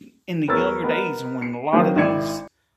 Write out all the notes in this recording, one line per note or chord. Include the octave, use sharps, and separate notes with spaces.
E2 A#4 B4 C#5 E6 A6
B3 A#4 B4 D#5
C7 C#7
D#3 F#3 A#3 C4
G#1 D#3 E4 D5 G#6 C#7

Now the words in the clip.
in the younger days, and when a lot of these